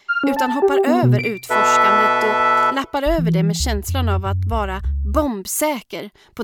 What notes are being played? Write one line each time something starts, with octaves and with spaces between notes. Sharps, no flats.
F6
C#4
A5
G4
B3
B2
D7
B2 A4 B4 E5
F#1
E3
C#2
F2
F#2
C2
C#2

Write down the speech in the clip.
utan hoppar över utforskandet och lappar över det med känslan av att vara bombsäker på